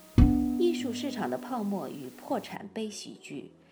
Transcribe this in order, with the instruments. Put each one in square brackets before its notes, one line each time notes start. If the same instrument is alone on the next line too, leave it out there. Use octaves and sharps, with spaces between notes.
[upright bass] B3 D4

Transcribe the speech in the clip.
艺术市场的泡沫与破产悲喜剧，